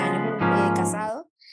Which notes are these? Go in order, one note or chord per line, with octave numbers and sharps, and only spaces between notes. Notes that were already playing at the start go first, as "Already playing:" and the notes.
Already playing: C#3 F3 G#3 B3
G#2 F3 A#3 C#4